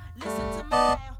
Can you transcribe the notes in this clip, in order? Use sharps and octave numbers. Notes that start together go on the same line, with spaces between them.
G3 A3
B3 D5 D#5 A5